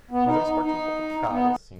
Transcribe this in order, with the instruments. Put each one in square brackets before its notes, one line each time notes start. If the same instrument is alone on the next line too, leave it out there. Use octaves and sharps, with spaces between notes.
[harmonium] B3
D#4
D#4
B3